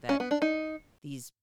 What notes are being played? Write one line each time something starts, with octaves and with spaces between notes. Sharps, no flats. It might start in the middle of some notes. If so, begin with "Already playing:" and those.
C#4
B3
D4
D#4